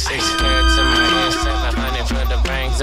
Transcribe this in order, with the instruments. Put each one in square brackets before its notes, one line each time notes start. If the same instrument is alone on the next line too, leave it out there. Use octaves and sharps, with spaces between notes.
[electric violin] E4 D#6 [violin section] G6